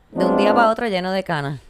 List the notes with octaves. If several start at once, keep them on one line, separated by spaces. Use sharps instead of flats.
G#3 B3 C4 D4 D#4 F4